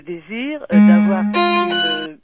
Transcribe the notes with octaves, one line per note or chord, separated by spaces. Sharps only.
G#3
F4
F#6